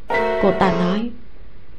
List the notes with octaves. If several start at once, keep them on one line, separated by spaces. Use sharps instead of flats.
A3 F#4 A#4 C5 E5 B6
A3 C#4 G#4 C5